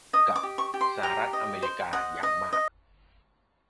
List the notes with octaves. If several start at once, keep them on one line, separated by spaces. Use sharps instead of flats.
D#5 D#6
D6
G4
C#6
G4
C6
G4 A#5
D#5
C5
D#5 F#5
D#5
D#5